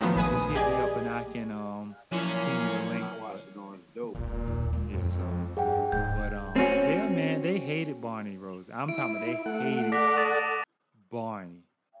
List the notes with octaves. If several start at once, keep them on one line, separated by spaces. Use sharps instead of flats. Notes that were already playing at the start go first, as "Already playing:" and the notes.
A2 D#3 F3 F#3 B3
A#1 B4 G#5 D#6
G4 G#4 D5 D#5 G#5
A#2 F3 F#3 C#4 E4
E1 B1 A#2
D#2
G#3
F2
G2 G#4 F#5 G5
D1 G#2 G6
C4 C#4 F#4
E4 D7
A3 F#5
A4 D5 F#5 D6 A#6 B6
C#6 D#6 A6